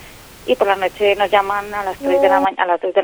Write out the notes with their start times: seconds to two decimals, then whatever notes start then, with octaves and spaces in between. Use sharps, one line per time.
2.03 C#4